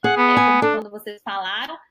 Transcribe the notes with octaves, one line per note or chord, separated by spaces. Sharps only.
G#4 F#5
B3
G#5
D4 A4